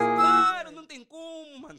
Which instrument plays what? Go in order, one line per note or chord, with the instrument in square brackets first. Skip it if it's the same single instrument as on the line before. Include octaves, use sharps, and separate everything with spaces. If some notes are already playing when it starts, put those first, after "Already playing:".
Already playing: [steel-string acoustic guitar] A#2 A#3 E4 G#4
[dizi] E6